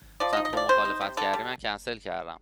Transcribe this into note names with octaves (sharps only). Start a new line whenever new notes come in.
F3 D5
D#5
D#4
D#5
F3 D5
C3 C5
D#4
C3
D3 A4
G3